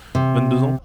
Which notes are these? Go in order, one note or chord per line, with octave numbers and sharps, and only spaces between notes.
C3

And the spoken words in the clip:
22 ans?